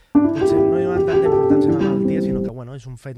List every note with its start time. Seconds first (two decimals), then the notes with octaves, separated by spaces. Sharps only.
0.15 D4
0.24 E4
0.41 G4
0.49 E4
0.57 G4
0.96 G4
1.13 G4
1.25 A4
1.32 G4
1.50 D4
1.68 E3
1.80 G3
1.92 G3
2.04 C4
2.18 E3
2.22 G3